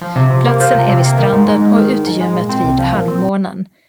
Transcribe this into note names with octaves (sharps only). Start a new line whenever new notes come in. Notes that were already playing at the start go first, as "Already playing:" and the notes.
F3
C3
C3
A#3
F3
C3
C3
A#3
D#3
G#2
G#2
G#3
D#3
G#2
G#2
G#3
A#2
C4
C2
F3
A#2
C4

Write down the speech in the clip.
Platsen är vid stranden och utegymmet vid halvmånen